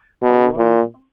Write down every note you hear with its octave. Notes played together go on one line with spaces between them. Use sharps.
B2
A#2